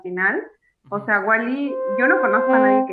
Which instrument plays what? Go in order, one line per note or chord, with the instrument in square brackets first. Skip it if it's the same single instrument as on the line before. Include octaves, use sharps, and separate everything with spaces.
[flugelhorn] C5
[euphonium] C4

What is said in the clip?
final. O sea, Wally, yo no conozco a nadie que